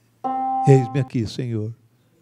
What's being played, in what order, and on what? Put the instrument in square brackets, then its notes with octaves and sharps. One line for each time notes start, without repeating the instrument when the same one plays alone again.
[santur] C4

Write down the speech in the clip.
Eis-me aqui, Senhor.